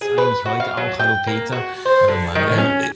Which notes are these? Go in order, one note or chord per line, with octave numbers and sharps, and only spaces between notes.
G#4
B4
F#4
F5
F#3
G5
A#3
F#4
C5
D3
D#3
C#4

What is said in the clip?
es eigentlich heute auch. Hallo Peter. Hallo Manuel. Äh,